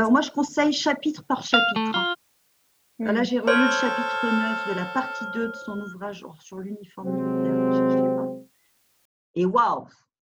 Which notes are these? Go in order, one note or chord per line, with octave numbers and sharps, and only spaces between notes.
F5
A3
F4
A4 C5 C#5 F6
C3 F#3 G#3 C4